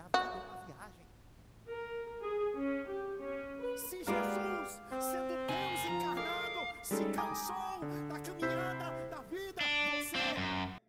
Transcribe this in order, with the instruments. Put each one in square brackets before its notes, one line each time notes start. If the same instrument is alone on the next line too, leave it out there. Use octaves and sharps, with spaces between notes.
[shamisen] F#4
[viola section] A#4
G#4
C#4
G4
C#4
B4
[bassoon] G3 [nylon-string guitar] G#3 F4 [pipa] A#3 B3 [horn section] G4 D5 F5
[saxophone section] C4
[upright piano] F#1 [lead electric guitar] A#4 G#5
[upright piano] F3 F4 [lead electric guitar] A#5
[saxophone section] A2 G#3 A#4 [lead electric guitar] F5 [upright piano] D6
[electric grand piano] G3 G#3 C#4 D#4 A4
G5 G#5 A#5 B5 D6 D#6
D3
C3 E4 C5 E6 G6 B6
[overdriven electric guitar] D4
C4 D4
F#2